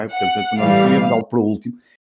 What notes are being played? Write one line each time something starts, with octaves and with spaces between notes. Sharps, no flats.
F#5
A2 E3 G3 F5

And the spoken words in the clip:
é? Portanto, a penalização ia mandá-lo para o último,